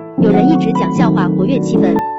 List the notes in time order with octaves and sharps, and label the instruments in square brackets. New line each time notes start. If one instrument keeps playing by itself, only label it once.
[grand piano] D#3 F#3 A3 C4
D#3 F#3 A3 C4
G#3 C#4 E4 A4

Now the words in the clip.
有人一直讲笑话活跃气氛，